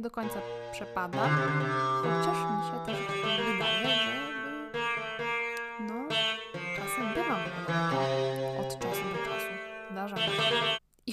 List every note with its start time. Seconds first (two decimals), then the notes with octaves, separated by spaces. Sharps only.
0.23 A#2
1.13 C3
1.24 D3
1.37 C3
1.48 D3
1.60 C3
2.03 E3
2.88 A3
2.93 G3
3.09 G3
3.23 A3
3.38 A#3
3.60 A3
3.84 A3
4.74 A#3
4.97 A3
5.19 A#3
6.10 A3
6.54 F3
6.78 G3
7.00 A3
7.15 A#3
7.29 A3
7.45 F3
7.68 E3
7.91 C3
8.81 A#2
8.92 G3
9.04 G3
9.14 A#3
9.26 A3
10.16 A3
10.27 G3
10.39 A3
10.51 A#3
10.61 A3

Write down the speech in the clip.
do końca przepadam, Chociaż mi się też wydaje, że no, czasem bywam cholerykiem. Od czasu do czasu. Zdarza mi się. I